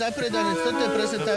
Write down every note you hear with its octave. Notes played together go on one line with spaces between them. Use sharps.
D5
E4
B4
C#4 B4
A4
B4
G4
A4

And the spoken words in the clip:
zapredanec, toto je presne tá